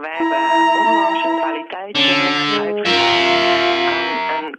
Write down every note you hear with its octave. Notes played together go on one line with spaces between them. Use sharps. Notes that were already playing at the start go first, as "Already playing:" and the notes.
E4 A#5
D3 C#4
G#3
F4 A#4 E5